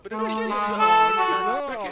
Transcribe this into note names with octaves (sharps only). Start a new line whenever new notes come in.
A3
G#3
A4
F#4